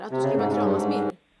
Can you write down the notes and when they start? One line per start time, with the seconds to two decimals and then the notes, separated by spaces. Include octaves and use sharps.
0.11 C3
0.22 C#3
0.37 G#2
0.51 G#2
0.63 G2
0.76 G#2